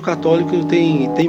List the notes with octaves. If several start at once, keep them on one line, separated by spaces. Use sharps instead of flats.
F#2 D3 G#3 D4
E3 G#3 B3